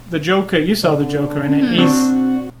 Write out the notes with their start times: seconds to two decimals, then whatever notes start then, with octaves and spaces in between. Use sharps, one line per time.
0.83 D3
1.79 C4 D4 F#4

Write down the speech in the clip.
The Joker, you saw the Joker in it. He's